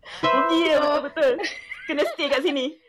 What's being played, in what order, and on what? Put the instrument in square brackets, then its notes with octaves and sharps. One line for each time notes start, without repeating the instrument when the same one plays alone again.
[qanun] B4 C5 E5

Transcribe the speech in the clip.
Ah, Rugi ya, So, betul-betul. Kena stay kat sini.